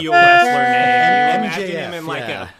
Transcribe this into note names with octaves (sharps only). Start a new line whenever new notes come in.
F4
B3